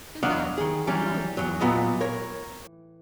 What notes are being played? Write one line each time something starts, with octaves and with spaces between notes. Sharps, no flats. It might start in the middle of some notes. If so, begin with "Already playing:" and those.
E2 F#3 D4 D#5 F5 F#5
D#3 G#4
E3 F#3 G3 C#4
E2 G#2 F#3
A#2 F#3 B3 F4 D#5
A#4 C#5